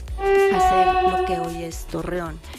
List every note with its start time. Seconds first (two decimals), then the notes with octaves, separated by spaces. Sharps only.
0.20 G4
0.56 F#4